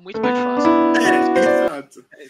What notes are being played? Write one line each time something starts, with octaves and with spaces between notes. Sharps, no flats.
A3
B3
D4
E4
F#4
C5
D5